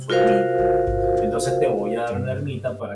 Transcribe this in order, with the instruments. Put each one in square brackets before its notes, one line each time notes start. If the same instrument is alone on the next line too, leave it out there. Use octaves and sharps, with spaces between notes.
[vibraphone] F4 F#4 A#4 C5 F5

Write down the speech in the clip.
su ermita. Entonces te voy a dar una ermita para